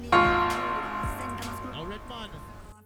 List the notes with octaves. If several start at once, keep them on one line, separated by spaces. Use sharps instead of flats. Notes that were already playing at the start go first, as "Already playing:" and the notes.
G#1 F4 F5 C#6